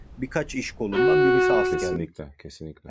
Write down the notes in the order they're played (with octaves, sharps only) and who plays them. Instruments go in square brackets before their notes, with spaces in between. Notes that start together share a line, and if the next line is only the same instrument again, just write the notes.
[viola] F#4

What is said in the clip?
birkaç iş kolundan birisi askerlik. Kesinlikle, kesinlikle.